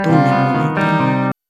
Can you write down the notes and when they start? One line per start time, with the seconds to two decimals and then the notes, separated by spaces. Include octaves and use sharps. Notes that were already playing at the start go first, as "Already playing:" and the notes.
Already playing: G3
0.09 C3 F4
0.32 B3
0.55 D#3
0.76 G3 D#4
1.00 C3